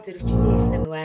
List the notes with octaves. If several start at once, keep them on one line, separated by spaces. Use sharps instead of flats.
A#1 G#2